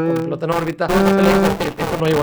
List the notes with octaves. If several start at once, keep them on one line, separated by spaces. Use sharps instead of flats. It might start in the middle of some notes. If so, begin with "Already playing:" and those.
Already playing: E3
G3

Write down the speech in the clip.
con pelota en órbita. Saludos a que no llegó